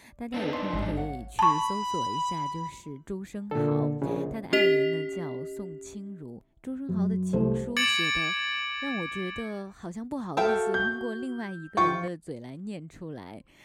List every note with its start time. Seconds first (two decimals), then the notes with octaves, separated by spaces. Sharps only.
0.34 B3 C4 D4 D#4
0.53 C6
0.73 A1 G#2 G3
0.96 C#5 F5 F#5
1.39 A5 B5 C#6
3.51 A#2 D3 A4
4.02 A#1 C#3
4.53 C#4 G4 D#5 F7
6.89 F#2
7.33 C2 A3 C5
7.77 D6 G#6 A6 C#7 D7 F#7
10.37 F#4 A4 E5 F5 G5
10.74 G6
11.77 F3 F4 G5 C#6